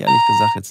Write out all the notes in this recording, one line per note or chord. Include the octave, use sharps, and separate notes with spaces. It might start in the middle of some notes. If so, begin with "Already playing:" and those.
A#5